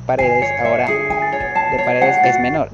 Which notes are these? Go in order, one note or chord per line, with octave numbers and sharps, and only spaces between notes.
G#5 C7
C#5 C#7
E5 C#7
G#4 C7
G#5
A6
C#5
A5 C7
C#5 C7
F#5 C7
F#4 A6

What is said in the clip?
paredes ahora de paredes es menor.